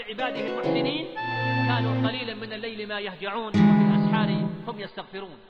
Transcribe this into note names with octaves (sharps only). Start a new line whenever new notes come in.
C#4 C#5 D#5
B4 C5 G#5
F#4
C#3 E3 F#3 C4
A#2 C4 A5
D3 E3 F3 G3 G#3